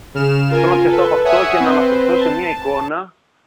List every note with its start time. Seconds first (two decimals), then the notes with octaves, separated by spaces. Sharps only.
0.14 C#3 F6 E7
0.49 F4 A#4 G#5
0.88 A4 B4
1.25 C#5 E5 F#5 G#5 D#6
1.60 C4 B4 C5
2.21 A5